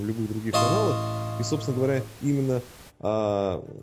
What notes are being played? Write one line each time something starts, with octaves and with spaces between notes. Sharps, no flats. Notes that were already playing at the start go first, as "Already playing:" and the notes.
A1 C#5 D#5 F5 A5 C6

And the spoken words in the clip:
в любых других каналах. И, собственно говоря, именно а,